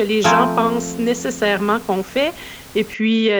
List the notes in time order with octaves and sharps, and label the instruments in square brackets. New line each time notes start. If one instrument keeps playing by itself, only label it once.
[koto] F3 A3 C4 A4 A#4 G#5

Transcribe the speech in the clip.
les gens pensent nécessairement qu'on fait. Et puis